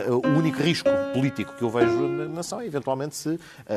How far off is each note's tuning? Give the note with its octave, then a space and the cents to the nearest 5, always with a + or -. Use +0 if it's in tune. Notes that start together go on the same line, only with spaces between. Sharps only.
C4 +10
C#4 +0
F4 -15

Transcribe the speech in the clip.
o único risco político que eu vejo na nação é eventualmente se